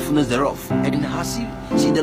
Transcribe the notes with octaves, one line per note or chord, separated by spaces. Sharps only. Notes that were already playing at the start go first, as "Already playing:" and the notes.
Already playing: C3 F3 C4 E4
C2 C3 G3
D3 F3 A3 C4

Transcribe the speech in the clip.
fullness thereof. And has he, see, the